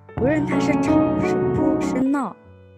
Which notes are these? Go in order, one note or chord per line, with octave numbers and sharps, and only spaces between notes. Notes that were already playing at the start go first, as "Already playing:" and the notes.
C2
F#3
A3 C#4
C3
C2 D#4
F#3
A3 F#4
C3
C2 D#4
F#3
C#4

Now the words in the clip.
无论他是吵是哭是闹，